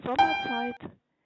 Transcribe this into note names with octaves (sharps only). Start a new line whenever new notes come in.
G5